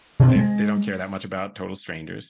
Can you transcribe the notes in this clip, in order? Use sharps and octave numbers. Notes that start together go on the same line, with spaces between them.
B2
C4
G#3